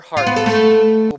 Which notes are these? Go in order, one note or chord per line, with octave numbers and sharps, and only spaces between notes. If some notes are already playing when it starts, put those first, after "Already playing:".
F4
B3
A4
A3